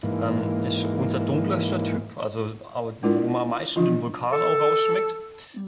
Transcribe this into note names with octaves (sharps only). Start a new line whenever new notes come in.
G#2 E3 A#3
G#3 D4 E4 F4 A#4 D5
E3 F3 D4 D#4 F4
A4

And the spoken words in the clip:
Ähm, ist unser dunkelster Typ, also wo man am meisten den Vulkan auch rausschmeckt. Mhm.